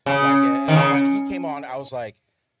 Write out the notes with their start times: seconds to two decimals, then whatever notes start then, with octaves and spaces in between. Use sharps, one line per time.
0.06 C#3
0.68 D#3
0.76 C#3